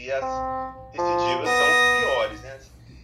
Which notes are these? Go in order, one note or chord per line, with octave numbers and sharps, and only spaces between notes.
C4
F3
B3 D#6 A#6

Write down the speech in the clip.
E as recidivas são piores. Né?